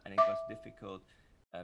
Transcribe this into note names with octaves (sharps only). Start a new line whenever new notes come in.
E5 D6